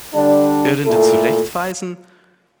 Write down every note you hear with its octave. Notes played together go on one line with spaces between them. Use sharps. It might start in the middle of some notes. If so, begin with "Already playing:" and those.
D3 G3 D4
A#2 A3 E4 A4